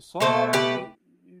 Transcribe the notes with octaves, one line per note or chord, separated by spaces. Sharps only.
B2 A3 A4 C5
G4 B4